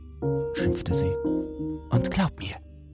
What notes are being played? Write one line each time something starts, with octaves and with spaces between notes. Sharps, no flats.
C#3 A#4
F3 C4 D#4
C#3 A#4
F3 C4 D#4
D#3
F#3 C4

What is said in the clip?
schimpfte sie. Und glaub mir,